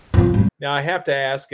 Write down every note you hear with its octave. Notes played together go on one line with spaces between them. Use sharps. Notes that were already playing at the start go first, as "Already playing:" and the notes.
F3
G3